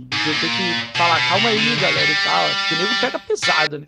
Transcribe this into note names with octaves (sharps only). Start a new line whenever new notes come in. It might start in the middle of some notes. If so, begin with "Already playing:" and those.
G#2
A#2
B2
B2
C3
D3
C#3
G3
G3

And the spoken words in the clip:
De eu ter que falar, calma aí, galera, e tal. Porque nego pega pesado, né?